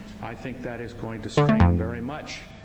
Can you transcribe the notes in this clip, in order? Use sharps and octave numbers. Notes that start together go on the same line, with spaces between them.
D3
A3
F2